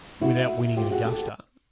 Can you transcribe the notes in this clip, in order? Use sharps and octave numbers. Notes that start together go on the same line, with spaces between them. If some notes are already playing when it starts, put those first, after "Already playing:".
E4 F#4
F4 G4
F#4 G#4
G4 A4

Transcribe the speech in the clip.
without winning at Augusta,